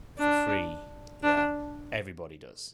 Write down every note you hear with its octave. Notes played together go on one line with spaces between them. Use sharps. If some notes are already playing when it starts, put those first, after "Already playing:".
D4
D4